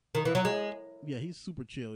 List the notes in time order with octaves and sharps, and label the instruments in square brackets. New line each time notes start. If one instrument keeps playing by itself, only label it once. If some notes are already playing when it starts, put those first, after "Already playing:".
[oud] D#3
E3
F#3
G#3